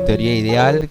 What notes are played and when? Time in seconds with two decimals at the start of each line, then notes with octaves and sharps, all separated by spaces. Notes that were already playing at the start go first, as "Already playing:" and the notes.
Already playing: D#2 C#3 F3 C#5
0.49 G#4
0.59 C#3 F3 A#4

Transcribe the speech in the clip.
teoría ideal